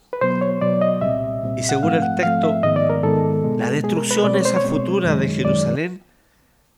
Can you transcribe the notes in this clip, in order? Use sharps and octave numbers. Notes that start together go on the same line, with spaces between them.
B4
B2 F#3 B3 C5
C#5
B2 F#3 B3 D5
D#5
C2 A#2 G3 C4 E5
C2 A#2 G3 C4
F#5
G#2 F3 A3 C4 F5
F#5
G#2 F3 A3 C4 F5
E5
G#2 D#3 G#3 B3 D#5
D5
A#4
G#2 D#3 G#3 B3 A4
B2 G#3 B3
B2 G#3 B3 G#4
A#4
B4
B2 G#3 C4 D5
C#5
C5
C#5
B2 G#3 C4
F#2 D#3 G#3
F#2 D#3 G#3 D5